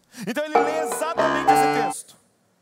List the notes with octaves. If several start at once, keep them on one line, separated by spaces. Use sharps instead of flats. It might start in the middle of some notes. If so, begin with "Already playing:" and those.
C#3 A#4 F#5 G#5
B4
C#2 F#3 D#5
D3 G5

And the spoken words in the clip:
Então, ele lê exatamente esse texto.